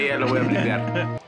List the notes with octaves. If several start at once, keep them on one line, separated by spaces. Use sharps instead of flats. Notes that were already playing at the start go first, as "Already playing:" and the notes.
A#2 A#3 D#4 F6
D#6
A#2 G#3 D#4 F5
A#2 A#3 D#4 D#5
F5
D#5